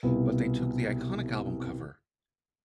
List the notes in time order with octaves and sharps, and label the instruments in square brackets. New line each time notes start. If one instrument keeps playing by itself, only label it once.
[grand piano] C2 B2 B3 F4 B4